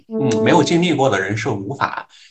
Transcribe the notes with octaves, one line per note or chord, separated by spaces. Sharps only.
A3